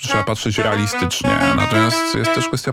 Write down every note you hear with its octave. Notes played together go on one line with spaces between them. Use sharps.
C#4
A3
A3
A#3
B3
C#4
C#4
D#4
E4
E4
E4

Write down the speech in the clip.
trzeba patrzeć realistycznie. Natomiast jest też kwestia